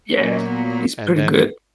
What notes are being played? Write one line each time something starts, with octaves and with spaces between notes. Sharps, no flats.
A#2 F#3 A#3 C#4
B3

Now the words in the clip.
Yeah. He's And pretty then- good.